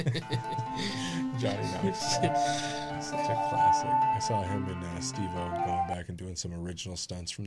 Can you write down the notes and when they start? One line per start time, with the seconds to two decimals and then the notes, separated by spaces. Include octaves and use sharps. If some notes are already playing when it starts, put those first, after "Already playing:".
0.21 A2
0.44 A3
0.66 C4
0.89 C4
1.12 C4
1.34 C4
1.56 A3
1.79 A3
2.01 D4 F5
2.09 D5
2.19 D3 F5
2.45 D3
2.68 A3
2.89 D3 G5
3.12 D4 D5
3.30 F5
3.35 D4 G5
3.57 D3 A5
3.80 C3
4.02 A3
4.24 A3
4.46 C3
4.68 F3
4.91 C3
5.14 A3
5.36 F3
5.51 F5
5.59 F4 G5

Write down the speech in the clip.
Johnny Knoxville. Such a classic. I saw him and uh, Steve O going back and doing some original stunts from